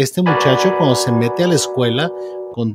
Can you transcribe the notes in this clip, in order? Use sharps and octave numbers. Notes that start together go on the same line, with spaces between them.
F#4 A#4 B4 D5 G#5 B5